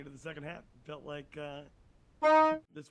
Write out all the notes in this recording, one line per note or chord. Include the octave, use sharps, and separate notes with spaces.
D#4